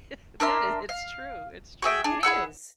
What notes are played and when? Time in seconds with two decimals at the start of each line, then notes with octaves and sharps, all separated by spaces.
0.40 D4 A#4 E5 C6
0.89 F5
1.82 F#4 G#4 E5 G5
2.04 D4 G#4
2.23 E4 G#4 F#5 E6